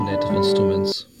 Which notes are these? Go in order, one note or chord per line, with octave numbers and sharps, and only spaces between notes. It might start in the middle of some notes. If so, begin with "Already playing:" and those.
Already playing: D3 A5 B5
D4
G3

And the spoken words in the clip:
Native Instruments.